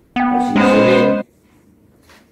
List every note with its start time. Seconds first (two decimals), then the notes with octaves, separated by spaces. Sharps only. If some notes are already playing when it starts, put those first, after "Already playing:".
0.16 B3 F#5 G5
0.56 G#3 B3 C#4 C5